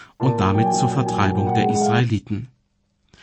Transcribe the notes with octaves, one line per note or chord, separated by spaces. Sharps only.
A#2 A5
A#2
F#3 G5
G#5
F#3
G5
A#2 G5
F#3 G#5
F#3 G#5
G5
A#2
F#5
G#3 F#5
F#5
G#3
F5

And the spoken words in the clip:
und damit zur Vertreibung der Israeliten.